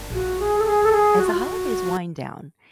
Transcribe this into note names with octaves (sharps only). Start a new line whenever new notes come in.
F#4
G#4
A4
G#4
A4
G#4
F#4
F4
F#4